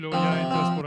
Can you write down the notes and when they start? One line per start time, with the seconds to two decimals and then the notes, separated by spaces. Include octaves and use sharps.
0.12 F3 C4
0.32 C3
0.51 F3 C4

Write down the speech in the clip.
luego ya entras por